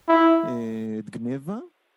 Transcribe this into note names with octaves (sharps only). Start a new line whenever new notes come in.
E4